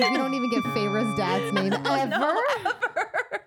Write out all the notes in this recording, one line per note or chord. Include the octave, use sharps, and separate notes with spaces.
F#5 C6 D6 C7
C#3